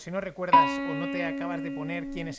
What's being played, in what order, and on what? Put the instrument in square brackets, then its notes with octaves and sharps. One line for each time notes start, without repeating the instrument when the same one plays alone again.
[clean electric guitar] C#4 [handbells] B5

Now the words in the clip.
si no recuerdas o no te acabas de poner quién es